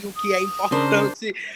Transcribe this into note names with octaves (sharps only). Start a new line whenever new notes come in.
D#6
C#3 D4 A#4 C5